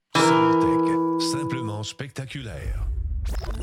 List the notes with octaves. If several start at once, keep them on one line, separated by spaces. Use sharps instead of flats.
E3 A#4